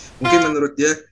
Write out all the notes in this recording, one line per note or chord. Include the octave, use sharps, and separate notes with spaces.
F4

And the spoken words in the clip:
Mungkin menurut dia